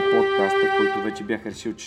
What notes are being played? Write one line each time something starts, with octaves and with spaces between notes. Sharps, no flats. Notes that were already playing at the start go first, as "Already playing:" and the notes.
Already playing: G4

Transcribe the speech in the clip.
подкаста, който вече бях решил, че